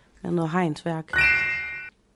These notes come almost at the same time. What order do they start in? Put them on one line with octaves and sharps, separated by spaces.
F#6 A#6 D7 E7 C7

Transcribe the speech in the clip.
med noget hegnsværk.